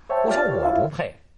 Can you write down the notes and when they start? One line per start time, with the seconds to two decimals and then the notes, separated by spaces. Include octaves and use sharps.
0.09 C5 C#5 E5 G5 A5
0.28 F4 G4 D5 F6 A6
0.48 B4 C#5
0.63 E4 F4 E5 F5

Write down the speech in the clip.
我说我不配，